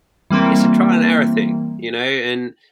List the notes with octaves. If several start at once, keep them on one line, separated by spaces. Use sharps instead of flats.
E3 G3 A#3 C4